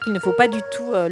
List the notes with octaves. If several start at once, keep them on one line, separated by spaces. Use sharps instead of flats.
F6
A#4
C#5